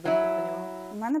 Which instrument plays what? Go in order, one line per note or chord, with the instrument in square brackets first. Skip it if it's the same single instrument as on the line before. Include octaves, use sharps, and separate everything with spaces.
[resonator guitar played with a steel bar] F#3 E4